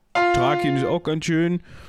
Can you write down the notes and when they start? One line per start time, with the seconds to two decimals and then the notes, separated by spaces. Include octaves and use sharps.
0.15 F4 F5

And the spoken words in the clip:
Thrakien ist auch ganz schön,